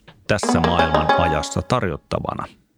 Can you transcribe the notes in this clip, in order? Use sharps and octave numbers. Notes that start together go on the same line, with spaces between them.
A#3
B3
A#3
C#4
D#4
C#4